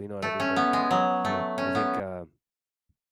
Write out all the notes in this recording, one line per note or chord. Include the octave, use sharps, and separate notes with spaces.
A3
C#4
B3
G#3
F#3
A3
C#4
B3